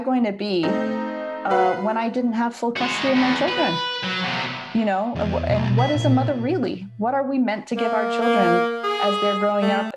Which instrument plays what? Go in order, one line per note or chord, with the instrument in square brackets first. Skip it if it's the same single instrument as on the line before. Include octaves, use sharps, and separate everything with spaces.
[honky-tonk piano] A3 C4 D#4
F#4 B4 F5
[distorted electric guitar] G#3 F#4
E2
B4
F#3
E2 C3
E2
B1
E5
A#2
[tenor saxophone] A#3
A#3
G#4
A3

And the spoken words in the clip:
going to be uh, when I didn't have full custody of my children? You know, and what is a mother really? What are we meant to give our children as they're growing up